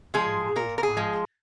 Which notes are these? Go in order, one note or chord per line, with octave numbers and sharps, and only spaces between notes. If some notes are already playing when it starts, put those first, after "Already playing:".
F3 G#3 G#4
A#2 A#4
A#4
G#4
F3 G#3